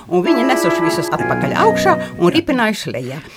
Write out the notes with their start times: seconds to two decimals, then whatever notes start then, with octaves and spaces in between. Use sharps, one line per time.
0.23 D4 E4 F4 G#4 B5
1.16 B1 F4 G5 G#5
1.57 F#2 B2 D#5